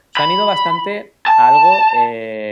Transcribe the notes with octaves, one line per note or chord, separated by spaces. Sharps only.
B5
A5